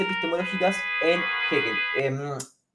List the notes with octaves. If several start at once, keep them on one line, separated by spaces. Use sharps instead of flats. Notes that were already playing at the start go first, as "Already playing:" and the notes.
Already playing: A#4
G#4 B4
A#3 C#4 F#4